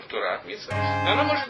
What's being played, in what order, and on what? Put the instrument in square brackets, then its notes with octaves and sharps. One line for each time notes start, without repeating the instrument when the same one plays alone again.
[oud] G2 C#3 D#4 [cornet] C5 [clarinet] G#5